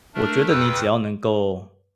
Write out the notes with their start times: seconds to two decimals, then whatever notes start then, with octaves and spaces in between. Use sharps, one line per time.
0.14 A3 D4 A#4
0.47 F2 C#3 B4 G5 D#6 E6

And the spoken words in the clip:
我觉得你只要能够